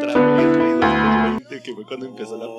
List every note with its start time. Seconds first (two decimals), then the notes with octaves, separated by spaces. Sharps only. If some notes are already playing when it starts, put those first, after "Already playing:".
Already playing: D4
0.15 D3 B3
0.38 E4
0.60 E4
0.82 D2
1.04 A3